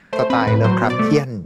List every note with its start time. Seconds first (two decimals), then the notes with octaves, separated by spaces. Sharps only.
0.13 A3 C5
0.30 C4 B4
0.47 A2 B4
0.64 F#3 C5
0.82 B2
0.90 D5
0.99 A3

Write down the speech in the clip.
สไตล์ Lovecraftian